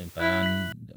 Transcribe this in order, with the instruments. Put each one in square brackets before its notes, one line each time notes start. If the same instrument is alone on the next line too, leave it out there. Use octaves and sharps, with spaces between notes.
[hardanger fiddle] E4 [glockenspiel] F#6
[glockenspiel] B6 F#7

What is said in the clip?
En plan,